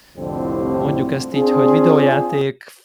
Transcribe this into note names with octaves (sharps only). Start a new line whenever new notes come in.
C2 F2 A2 D3 G3 C4
C4 D4 F4 G#4